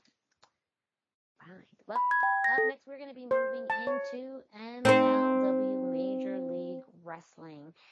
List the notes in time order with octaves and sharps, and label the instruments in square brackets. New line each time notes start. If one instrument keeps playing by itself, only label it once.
[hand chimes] B5
G#6
G5
A#6
A4
[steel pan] C5
A5
C#5
[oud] C4 D#4 C5